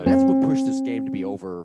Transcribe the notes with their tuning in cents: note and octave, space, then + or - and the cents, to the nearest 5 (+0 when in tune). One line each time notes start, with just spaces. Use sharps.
C4 +35